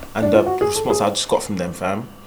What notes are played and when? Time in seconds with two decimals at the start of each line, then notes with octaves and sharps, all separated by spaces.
0.22 D4
0.32 F4
0.47 F#4
0.61 G#4
0.75 A4
0.90 G#4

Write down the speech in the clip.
And the response I just got from them, fam,